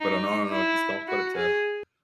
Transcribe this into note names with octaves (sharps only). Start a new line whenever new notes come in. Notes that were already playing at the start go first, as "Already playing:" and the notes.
Already playing: D#4
E4
F#4
G#4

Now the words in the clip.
pero no, no, no, aquí estamos para echar.